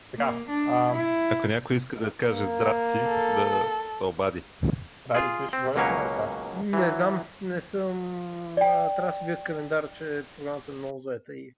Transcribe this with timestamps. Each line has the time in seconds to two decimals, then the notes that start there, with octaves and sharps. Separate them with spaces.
0.17 A#3
0.49 D4
0.92 E4
2.31 A#3
3.08 A4
5.15 F4 G#4
5.53 C4
5.76 C#2 B2 F#3 A#3 C#4 C#5
6.73 E3 F#3
8.57 D5 G5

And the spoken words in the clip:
Така. А... Ако някой иска да каже здрасти, да се обади. Ради, ти ще ходиш ли на това? Не знам, не съм... Трябва да си вия календар, че програмата е много заета и...